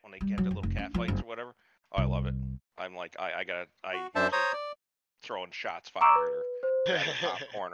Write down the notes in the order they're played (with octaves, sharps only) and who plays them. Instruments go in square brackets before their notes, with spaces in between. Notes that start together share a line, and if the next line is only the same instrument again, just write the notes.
[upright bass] G3
F#3
F#2
F1
C#4
F3
F#1
[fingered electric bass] C2
[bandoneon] F#4
F#2 D4 C5 E5 A5
C5 C#5 A#5 D#6
D5
[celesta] A#5 C#6 D6 E6 D7 E7
B4
C5